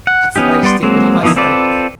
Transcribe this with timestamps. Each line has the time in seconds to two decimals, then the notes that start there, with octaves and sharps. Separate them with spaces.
0.07 F#5
0.36 B3 C#4 D#4 G4
0.63 G3 B3 D5 C6
0.83 F#3 G#3 A#3 C4
1.23 E3 F3 B3 D#4 E4
1.36 C4 F4 A4 B4 D5